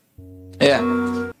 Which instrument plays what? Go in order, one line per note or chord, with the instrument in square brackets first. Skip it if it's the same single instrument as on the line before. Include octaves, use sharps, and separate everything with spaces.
[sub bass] F#2
[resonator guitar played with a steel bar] F#3 [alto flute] B3 [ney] A#4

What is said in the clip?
Ya.